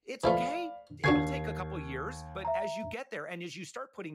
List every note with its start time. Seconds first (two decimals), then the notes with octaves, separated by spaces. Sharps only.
0.24 E3 F3 A3 D5 F5 B5
1.04 D#2 D4 F#4 G#5 G#6 C7
2.45 E5 A#5